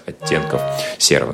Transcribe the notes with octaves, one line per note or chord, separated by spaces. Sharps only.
D#3 C#5
C#3 D#5